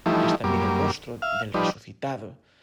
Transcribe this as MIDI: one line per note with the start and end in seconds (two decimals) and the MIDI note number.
0.06 0.35 52
0.06 0.35 53
0.06 0.35 55
0.06 0.35 57
0.06 0.35 63
0.06 0.35 64
0.44 0.91 42
0.44 0.91 55
0.44 0.91 58
0.44 0.91 86
1.22 1.42 76
1.22 1.42 77
1.22 1.42 89
1.54 1.70 53
1.54 1.70 55
1.54 1.70 63
1.54 1.70 71
1.54 1.70 74